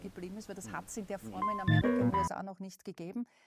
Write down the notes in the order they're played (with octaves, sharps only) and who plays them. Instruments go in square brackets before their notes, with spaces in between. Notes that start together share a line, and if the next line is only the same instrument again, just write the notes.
[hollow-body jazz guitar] C6
[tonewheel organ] A2 D#3 A6
[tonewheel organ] B3 [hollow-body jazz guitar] A#4 C#5
[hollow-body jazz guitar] A#2
E2 B5